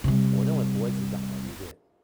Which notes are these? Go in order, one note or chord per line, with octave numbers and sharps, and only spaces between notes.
C3 G3